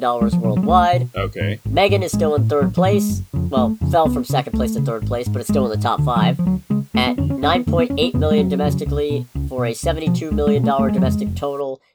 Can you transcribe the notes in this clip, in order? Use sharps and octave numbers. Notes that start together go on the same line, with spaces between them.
C#2 G#3
F3
B2 F#3
F#3
G#3
C#2 A3
B2
G#1
G#2
G#1
G#2
A1 G#3
A2
A1 F#3
F3
A2
G#3
F#1
F2 C#3
F#1 A3
F2 C#3
C#2 B3
C#3
C#2 A3
C#3
G#1
G#2
G#1 G#3
G#2
D2 D3
F#3
C#3 F3
F3
D2 F#3
C#3 G#3
F1 A3
B3
F2 D3 C#4
C#4
F1 C#4
B3
F2 D3 A3
B3
F1 C#4
B3
F2 C#3 B3
G#3
F1 F#3
F2 C#3
C#2
B2
C#2
B2
C#2
B2 F3
C#2 G#3
G#3
B2
A3
F1 A3
G#3
F#3
F2 C#3 G#3
F1